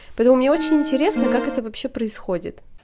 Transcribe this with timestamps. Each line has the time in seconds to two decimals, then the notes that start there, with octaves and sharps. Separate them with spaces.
0.55 D#4
1.13 A#3 C5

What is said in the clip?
Поэтому мне очень интересно, как это вообще происходит.